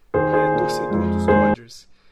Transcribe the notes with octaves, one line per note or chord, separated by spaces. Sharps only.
D#2 D#3 A#3 G#4 C5
G#4 C5
A#2 A#3
F2 F3 G#3
D#2 D#3 G#3 G#4 C5